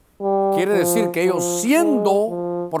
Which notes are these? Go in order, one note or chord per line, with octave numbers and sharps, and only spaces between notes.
G3
F3
F3
G#3
F3